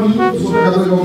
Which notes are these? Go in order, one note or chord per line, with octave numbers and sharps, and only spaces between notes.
F#4
A#4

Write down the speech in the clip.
mim, eu sou pecador igual